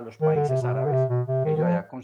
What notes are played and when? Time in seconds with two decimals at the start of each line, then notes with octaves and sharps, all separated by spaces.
0.22 D#3
0.35 D3
0.48 C3
0.61 B2
0.74 C3
0.85 D3
0.92 C3
1.09 B2
1.28 C3
1.45 D#3
1.57 D#3
1.63 F3